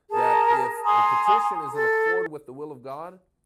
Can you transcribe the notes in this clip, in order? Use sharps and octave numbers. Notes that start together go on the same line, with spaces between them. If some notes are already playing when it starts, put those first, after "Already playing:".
G#4 A#4 A5
G#5 A#5 C6 D#6
A4